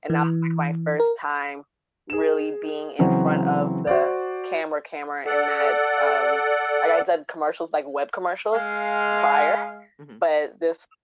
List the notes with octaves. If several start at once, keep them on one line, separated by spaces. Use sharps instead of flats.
E3
A#4
G#4 E7
C#3 E3 F#3 C4
F#4 C5 D5
A4 D5 F#5
G#3 F5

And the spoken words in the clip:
and that was like my first time really being in front of the camera camera in that um like i did commercials like web commercials Mhm. prior Mhm. but this